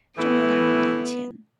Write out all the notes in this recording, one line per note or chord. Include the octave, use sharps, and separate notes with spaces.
A2 E3 B3 E4